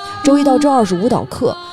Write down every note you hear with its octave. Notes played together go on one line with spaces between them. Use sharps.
D4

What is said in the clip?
周一到周二是舞蹈课，